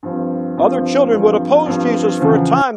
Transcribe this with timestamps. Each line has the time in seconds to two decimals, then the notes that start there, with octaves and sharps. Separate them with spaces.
0.03 G2 F3 C4
0.57 G2 F3 C4
1.11 G2 F3 C4
1.66 G2 F3 C4
2.20 E2 C#3 F3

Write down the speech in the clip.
Other children would oppose Jesus for a time.